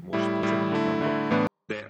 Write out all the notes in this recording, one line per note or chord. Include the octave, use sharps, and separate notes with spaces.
A2 G3 E4
A2 G3 E4
D3 A3 E4
D3 A3 E4
A2 E3 B3 D4